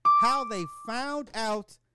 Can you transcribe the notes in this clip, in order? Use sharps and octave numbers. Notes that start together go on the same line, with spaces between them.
D6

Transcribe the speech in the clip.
how they found out